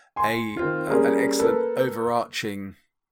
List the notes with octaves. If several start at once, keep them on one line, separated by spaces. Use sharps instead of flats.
G#5 C6
D#3 C4 F4
G3 A#3 C#4 G#4
A#3 A4 B4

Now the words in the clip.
a an excellent overarching